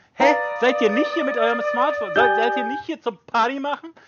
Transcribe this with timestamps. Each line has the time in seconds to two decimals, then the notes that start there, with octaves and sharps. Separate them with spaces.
0.20 B4 D5 F5 A#5 D#6
2.16 G4 G#5 G6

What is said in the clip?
Hä? Seid ihr nicht hier mit eurem Smartphone? Seid, seid ihr nicht hier zum Party machen?